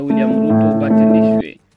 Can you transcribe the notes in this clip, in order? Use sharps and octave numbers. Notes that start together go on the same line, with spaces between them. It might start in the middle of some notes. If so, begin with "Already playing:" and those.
A3
A3
A2
A2
A3
A3